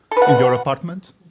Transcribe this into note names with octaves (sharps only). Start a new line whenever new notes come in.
A4
B4
F#5